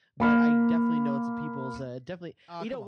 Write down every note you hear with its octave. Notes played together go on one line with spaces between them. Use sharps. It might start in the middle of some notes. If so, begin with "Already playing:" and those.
A#3 B5 F6